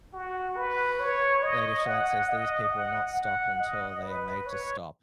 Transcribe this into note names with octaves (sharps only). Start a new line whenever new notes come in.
F#4
B4
C#5
D#5
F#5
D#5
F#5
F#5
D#5
B4
C#5